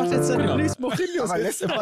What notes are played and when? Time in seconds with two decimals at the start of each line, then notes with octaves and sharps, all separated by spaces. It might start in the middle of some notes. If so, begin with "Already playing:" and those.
Already playing: F3 F4
0.11 D3
0.35 G2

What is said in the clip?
macht jetzt dann Genau. demnächst Mourinho.